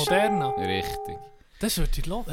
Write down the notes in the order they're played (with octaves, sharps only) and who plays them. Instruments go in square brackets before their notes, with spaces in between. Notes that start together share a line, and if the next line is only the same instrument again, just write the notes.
[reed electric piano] G#4 G5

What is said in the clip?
Moderna. Richtig. Das wird die Lonza.